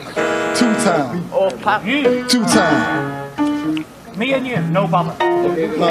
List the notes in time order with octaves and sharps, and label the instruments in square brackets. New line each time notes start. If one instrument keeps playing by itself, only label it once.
[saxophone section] E3 G#3 A#3
[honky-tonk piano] B3
D#2
C#3
D4
D#3
[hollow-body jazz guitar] E3
[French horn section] F3 F4 [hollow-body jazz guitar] D#5 F#5 A#5